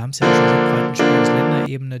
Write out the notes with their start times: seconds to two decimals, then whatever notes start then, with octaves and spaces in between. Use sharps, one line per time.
0.22 D3 F3 A#3 D4
0.99 D3 F3 A#3 D4